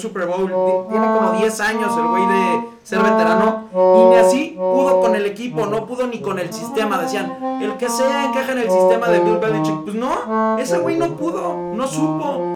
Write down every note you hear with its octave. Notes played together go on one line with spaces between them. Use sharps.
F#3
A3
A#3
A3
F#3
F#3
D#3
C#3
C#3
C#3
D#3
A3
A#3
C#4
C#4
C4
C4
C4
A#3
F#3
F3
D#3
A3
F3
C3
C#3
D#3
F3
F#3
F3
D#3
F#3
F3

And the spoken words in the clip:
Super Bowl. Tiene como 10 años el güey de ser veterano. Y ni así pudo con el equipo, no pudo ni con el sistema. Decían, el que sea encaja en el sistema de Bill Belichick. Pues no, ese güey no pudo, no supo,